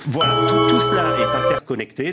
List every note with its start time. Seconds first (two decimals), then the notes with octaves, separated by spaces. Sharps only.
0.21 B1 G#3 E4 C#6 E6
0.85 C5 D5